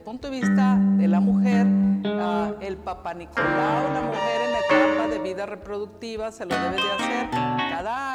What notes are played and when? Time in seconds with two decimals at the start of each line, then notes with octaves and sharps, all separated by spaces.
0.43 G2
1.52 G2
2.05 G#3
3.37 D3 D#3 G3 A#3 C4
4.13 D5 A#5
4.70 G#3 D4 D#4 A4 C#5 C#6
6.51 F#2 A3 F#4 D#5 F#5
6.78 C5 D#5 D#6
6.99 A#3 C4 D#4 G4 D#6
7.32 B2 D3 C#5 A5
7.58 C#4 D#4 F#4